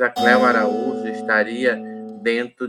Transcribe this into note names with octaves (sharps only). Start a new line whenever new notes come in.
A2 B3 F#5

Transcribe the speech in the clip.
a Cléo Araújo estaria dentro